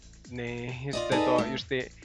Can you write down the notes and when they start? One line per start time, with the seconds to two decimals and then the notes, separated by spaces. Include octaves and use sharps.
0.93 F4 D5 D#5
1.11 D#4 G#4 A4 B4 D5 D#5
1.38 A3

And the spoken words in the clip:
Niin, ja sitten tuo justi